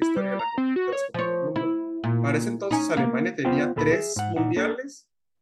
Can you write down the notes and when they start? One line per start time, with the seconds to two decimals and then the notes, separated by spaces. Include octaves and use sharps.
0.02 E4
0.16 G3
0.39 A#5
0.58 C4
0.76 F#4
0.92 C#5
1.14 F3 C#5
1.56 E4
2.04 A#2
2.71 C#4 D#4
2.97 A#3
3.45 B3 F4 C5 F5 G5
3.76 D2 A#2 A4 B5
3.92 G#4 E5
4.16 G#2 F#5
4.36 A#2 D#4 F#5
4.56 A#3 D4 A4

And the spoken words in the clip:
historia de, la, de las Copas del Mundo. Para ese entonces Alemania tenía tres mundiales,